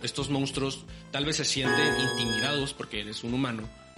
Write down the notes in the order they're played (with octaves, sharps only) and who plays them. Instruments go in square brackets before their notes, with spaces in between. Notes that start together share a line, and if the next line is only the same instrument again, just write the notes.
[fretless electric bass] A1
[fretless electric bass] A#2 [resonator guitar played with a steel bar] B3 F#4 G#4 [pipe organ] G#6